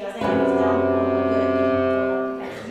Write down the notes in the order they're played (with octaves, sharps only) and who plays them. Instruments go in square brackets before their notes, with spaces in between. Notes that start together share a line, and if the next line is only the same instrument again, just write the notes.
[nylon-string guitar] F#2 C#4 B4 [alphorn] C3